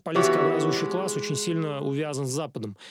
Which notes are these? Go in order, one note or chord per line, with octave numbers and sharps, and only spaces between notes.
E3 B3 F#4 G4 C#5
G#3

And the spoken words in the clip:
политикообразующий класс очень сильно увязан с Западом,